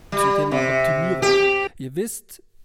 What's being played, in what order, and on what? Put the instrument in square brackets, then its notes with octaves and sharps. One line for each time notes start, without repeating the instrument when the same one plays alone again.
[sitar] G3
C3
G4